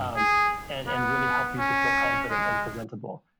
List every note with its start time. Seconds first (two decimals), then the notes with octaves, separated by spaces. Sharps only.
0.17 G#4
0.87 B3
1.59 C#4
2.30 G#3